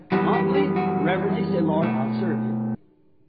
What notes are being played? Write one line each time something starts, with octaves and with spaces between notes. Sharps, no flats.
F#2 E3 G3 B3 F#4
G4
G4
F#4
B2 A3